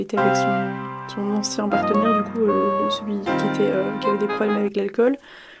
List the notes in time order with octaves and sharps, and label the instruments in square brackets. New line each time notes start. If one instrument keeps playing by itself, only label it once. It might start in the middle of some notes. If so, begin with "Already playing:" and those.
[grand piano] C3 G3 C4 G4 C5 [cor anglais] F5
[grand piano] G2 F3 A#3 D#4 [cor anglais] F5
[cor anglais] D#5
C#5
D#5
C#5
[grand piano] D#3 G3 C4 F4
[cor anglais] C5
G#4
G#4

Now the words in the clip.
était avec son, son ancien partenaire, du coup, celui qui, était, euh, qui avait des problèmes avec l'alcool,